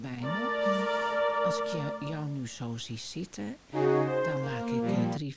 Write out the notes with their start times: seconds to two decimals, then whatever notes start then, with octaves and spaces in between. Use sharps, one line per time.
0.20 A3 A#4 D5
3.72 C#3 D#4 F#4 G#4
4.07 C5
4.41 A#3
4.80 A#2 F3 G3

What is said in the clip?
bij me. Als ik jou nu zo zie zitten, dan maak ik eh, drie,